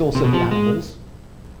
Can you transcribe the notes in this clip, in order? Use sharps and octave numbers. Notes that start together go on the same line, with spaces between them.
C3
B2
F3
F2
G#3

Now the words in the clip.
also the animals.